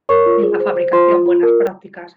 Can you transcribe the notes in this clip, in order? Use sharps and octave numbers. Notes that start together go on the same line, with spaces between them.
A#4 C#5 C#6
F4
G#4
C5
C5
F4 C5 C6
F4
F4
A#4